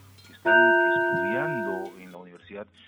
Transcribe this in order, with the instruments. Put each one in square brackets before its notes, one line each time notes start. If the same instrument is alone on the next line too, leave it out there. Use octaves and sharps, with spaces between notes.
[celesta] F4 E5 A#5 F#6 G6 F7